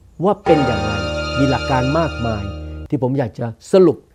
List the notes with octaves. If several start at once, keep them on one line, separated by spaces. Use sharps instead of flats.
D#2 F3 A#4 D5 G5 D#6 F6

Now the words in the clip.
ว่าเป็นอย่างไรมีหลักการมากมายที่ผมอยากจะสรุป